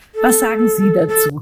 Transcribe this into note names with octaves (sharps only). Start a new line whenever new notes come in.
A4
A4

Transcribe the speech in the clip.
Was sagen Sie dazu?